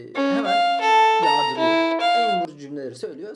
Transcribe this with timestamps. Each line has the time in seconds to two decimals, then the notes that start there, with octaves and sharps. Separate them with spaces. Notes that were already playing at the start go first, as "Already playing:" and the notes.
0.15 C#4
0.46 F5
0.81 A4
1.25 A#5
1.58 E4
2.01 F5